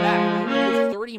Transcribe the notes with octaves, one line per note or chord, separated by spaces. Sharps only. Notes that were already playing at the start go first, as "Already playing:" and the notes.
Already playing: F3 G#3
A#3 C#4